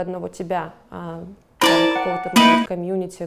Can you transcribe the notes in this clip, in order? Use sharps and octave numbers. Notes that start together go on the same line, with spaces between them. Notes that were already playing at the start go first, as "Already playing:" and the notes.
E4 A#4 C5 D5 A5 B5
F#5
A#3 D#4 E4 B4